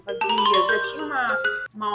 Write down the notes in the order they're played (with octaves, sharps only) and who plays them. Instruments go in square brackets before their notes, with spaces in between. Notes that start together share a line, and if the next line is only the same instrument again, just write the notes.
[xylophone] A#4
G4 A5
A#5
G4 B5
C6
D5 C#6
A#4 G6
G4
G#4
D#5
C5 F6
G#4 F#6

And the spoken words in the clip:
fazia, eu já tinha uma, uma